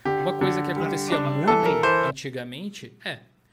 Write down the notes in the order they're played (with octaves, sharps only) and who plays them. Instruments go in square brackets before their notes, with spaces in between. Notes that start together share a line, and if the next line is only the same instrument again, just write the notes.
[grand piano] D3 G4
D3
G3
D4
E3 A4
A#4
E3 C5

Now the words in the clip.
Uma coisa que acontecia muito então. antigamente é